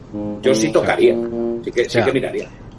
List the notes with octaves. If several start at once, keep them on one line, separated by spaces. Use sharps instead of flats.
G#2
A2
A#2
A#2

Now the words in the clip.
yo sí tocaría, sí que, sí que miraría.